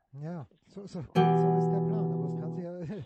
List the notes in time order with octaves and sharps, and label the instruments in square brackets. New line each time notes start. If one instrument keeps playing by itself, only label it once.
[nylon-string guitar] B2 E3 G4 F#5